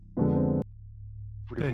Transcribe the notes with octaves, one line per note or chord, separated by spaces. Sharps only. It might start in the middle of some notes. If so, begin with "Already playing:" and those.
F2 D3 G#3 B3
C4